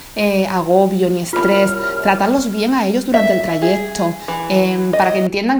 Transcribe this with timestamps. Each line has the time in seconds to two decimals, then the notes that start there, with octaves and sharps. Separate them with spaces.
1.33 C2 F#2 F4 B5 F6
3.14 E5
3.62 G#4
4.28 E3
4.93 D#5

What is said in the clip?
eh, agobio ni estrés, tratarlos bien a ellos durante el trayecto, em, para que entiendan